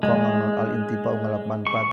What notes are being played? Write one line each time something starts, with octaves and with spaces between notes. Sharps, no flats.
G#3
C#6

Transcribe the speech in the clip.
kongang non al intifa'u ngalap manfaat